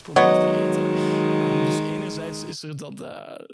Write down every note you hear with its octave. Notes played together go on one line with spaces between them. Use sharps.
D#3 F#3 G#3 B3 C#5 D#5